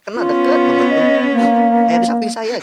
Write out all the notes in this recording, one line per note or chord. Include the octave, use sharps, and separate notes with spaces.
B3 C#4 F4
D#5
A#3